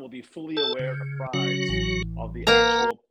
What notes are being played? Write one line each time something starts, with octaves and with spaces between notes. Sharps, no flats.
A4 A5 G6
C#3
C#3 F#3 C#4 F#4
A1 E3
A#3 A#4 B4 F#5 A#5